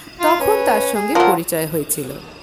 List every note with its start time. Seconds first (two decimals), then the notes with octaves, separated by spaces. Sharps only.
0.20 F4
0.40 C#4 B4
0.95 G#4
1.15 F3 F#3 F4 A#4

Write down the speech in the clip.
তখন তার সঙ্গে পরিচয় হয়েছিল।